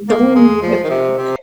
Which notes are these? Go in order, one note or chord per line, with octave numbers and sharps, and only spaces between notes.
A#3
G#3
F3
D#3
C3
C3